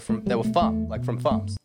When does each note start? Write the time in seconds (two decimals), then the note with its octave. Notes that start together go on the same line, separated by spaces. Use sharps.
0.09 A3
0.26 B2 G3
0.44 A3
0.61 E2 A3
0.96 B2
1.31 G2 A3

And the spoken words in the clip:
from they were farm, like from farms.